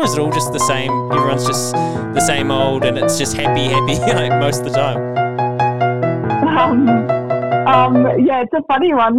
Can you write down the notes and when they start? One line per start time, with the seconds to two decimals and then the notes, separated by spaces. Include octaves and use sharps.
0.03 B2 C6
0.25 B2
0.32 B5
0.46 B2
0.61 C6
0.68 B2
0.89 B2 B5
1.10 B2 D6
1.17 C6
1.32 B2
1.46 D6
1.54 B2
1.74 E3 G#5
1.95 A2
2.16 E3 F5
2.38 A2
2.60 E3 E5
2.81 A2 D5
3.02 E3 D5
3.24 A2
3.45 B2 G#5
3.67 B2
3.74 C6
3.89 B2
4.02 F5
4.10 B2
4.30 B2 F5
4.52 B2
4.74 B2 E5
4.95 B2
5.16 B2 F5
5.38 B2 G#5
5.59 B2 G#5
5.81 B2 F5
6.02 E3 E5
6.24 A2
6.30 G#5
6.45 E3
6.59 E5
6.66 A2
6.87 B2 F5
7.09 B2 E5
7.30 B2 E5
7.42 E5
7.51 B2 F5
7.73 B2 E5
7.95 B2 D5